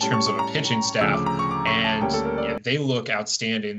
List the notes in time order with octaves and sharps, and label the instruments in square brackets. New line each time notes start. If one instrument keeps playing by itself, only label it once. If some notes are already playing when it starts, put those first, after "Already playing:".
[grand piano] A2 G3 C#4 A5
C#6
C#6
A#5
D2 C#3 F3 E6
D6
A#5
C#6
D6
C#6
A5
D2 D3 G3 A#3 C#4 G5
A4
A#4
D5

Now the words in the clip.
terms of a pitching staff. And they look outstanding.